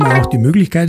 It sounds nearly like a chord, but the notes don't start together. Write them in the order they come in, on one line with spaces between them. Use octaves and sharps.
G#4 A#4 C4 F#4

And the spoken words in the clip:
wir auch die Möglichkeit